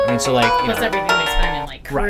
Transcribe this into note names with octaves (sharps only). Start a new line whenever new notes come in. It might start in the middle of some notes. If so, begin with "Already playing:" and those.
Already playing: C#5
C#3
F#3
A#3 B4
D#3
D#3
G3
A3 A#4
D3
D3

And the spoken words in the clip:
I mean, so like you plus know, everything they spend in like Right.